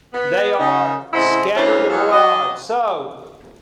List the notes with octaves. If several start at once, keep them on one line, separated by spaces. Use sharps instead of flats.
B3
C#3 D#4
A2 C#3 C4 E4 D#5 F#5
D2 E3 A#3 C#4 C5
E2 F#3 D#4 A4 C#5 F5
F#3 F#4 D5 D#5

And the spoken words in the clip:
they are scattered abroad. So,